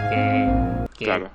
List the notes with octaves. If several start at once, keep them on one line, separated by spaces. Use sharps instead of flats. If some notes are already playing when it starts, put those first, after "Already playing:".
Already playing: G#2 F5 G#5
C4
A#1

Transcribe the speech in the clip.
Que, que Claro.